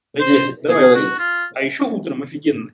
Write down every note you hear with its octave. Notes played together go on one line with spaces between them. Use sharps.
C5
G#4
F#4
F4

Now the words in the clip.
В 10, Давай. договорились. А еще утром офигенно.